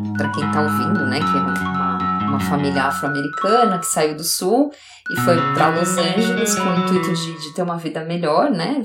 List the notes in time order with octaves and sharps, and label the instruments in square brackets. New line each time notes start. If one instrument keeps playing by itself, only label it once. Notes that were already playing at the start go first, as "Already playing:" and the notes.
Already playing: [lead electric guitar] G#2
[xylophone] F#6
B5
C#6
[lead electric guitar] G#2 [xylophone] E6
[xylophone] F#6
E6
F#6
[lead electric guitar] F#2 [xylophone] E6
[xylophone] F#6
[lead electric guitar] F#2 [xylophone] C#6
[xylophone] E6
[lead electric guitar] F#2 [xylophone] E6
[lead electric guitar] G#2 [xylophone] E6
[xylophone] C#6
[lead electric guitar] F#2
F#2
[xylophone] F#6
E6
F#6
E6
C#6
E6
F#6
[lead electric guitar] B2 [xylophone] E6
[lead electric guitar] C#3 [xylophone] E6
[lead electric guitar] E3 [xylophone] F#6
[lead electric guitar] F#3 [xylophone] E6
[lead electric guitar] F#3 [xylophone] C#6
[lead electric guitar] F#3
[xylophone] F#6
[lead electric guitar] G#3
[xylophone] E6
[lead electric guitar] F#3 [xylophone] B5
[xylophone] C#6
[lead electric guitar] F#3 [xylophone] E6
[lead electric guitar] E3
[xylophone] C#6